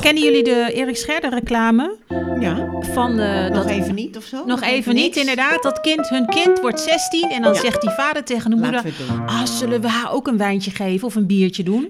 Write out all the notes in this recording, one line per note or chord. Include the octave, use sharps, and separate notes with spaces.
A#4
F2 C4 E4 F4 A5
B4
D#5
E5
G4
F#4
D#4
F#5
G5
D5
C5
D5
E5
A#2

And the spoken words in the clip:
kennen jullie de Erik Scherder reclame? Ja, Van eh, nog dat, even niet of zo? nog even niet, inderdaad. Dat kind, hun kind wordt 16 en dan Ja. zegt die vader tegen de moeder... Ah, zullen we haar ook een wijntje geven of een biertje doen?